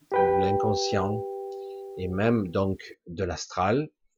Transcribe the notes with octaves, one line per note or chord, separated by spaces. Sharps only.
G4 B4 G5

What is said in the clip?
de l'inconscient, et même donc de l'astral,